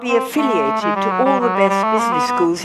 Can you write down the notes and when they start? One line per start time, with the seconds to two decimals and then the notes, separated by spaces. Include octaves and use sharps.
0.09 C4
0.38 A3
0.81 G#3
0.96 G3
1.11 F#3
1.25 G3
1.40 F#3
1.55 G3
1.70 G3
1.84 A3
1.98 A#3
2.13 B3
2.27 B3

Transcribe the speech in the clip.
be affiliated to all the best business schools